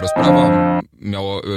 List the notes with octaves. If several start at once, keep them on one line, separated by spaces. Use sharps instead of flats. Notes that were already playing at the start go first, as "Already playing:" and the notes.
Already playing: D#5 G5
F2 D3 F3